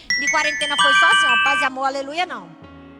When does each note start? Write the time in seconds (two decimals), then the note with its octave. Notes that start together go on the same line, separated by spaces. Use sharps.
0.10 B6
0.27 C#7
0.44 A6
0.61 G7
0.79 B5 D6 G6 F#7
0.95 D7
1.12 F#7
1.29 E7
1.46 D7